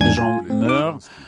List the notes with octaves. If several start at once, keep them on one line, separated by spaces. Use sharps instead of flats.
E2 G#2 D4 G#5 G#6
F4 G#5
C4
D#4 D6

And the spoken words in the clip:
des gens meurent.